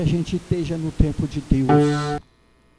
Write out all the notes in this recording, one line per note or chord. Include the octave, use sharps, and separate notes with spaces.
D3